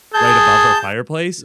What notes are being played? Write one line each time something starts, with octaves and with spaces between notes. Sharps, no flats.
G#4 A5 G6